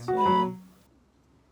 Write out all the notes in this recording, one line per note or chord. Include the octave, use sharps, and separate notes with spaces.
F#4
B5
F#3